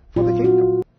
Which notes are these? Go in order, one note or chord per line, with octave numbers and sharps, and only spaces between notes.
A#2 F#3 C4 F4
F#4